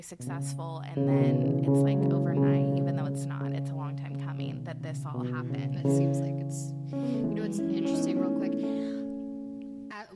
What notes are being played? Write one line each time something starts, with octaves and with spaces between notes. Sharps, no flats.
B2
C#3
C#3
B2
C#3
B2 D#3
C#3 E3
C#3
G#3
F#3
C#3 E3
B2
C#3
C#3
C#3
C#3
C#3
C#3
C#3
B2 D#3
C#3
B2
C#3
C#3 E3
C#4
B3
A3
E3 G#3
C#4 E4
C#4
B3 D#4
A3 C#4
A3 C#4
A3 C#4